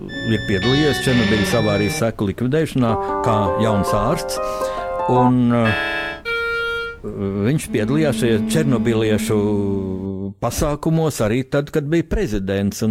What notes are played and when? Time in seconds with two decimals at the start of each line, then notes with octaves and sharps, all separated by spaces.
0.10 A#1 C#4 A6
0.63 C2 F#4
1.08 D2 F#3 G4
1.52 D3 D#3 G5
2.88 G3
3.08 D4
3.27 D5
3.46 C5
3.68 F5
3.87 C5
4.36 D#5
4.61 C5
4.77 F5
4.99 A5
5.15 B3
5.65 D3 G#3 E4
6.26 A#4
7.66 G#2 G#3 A3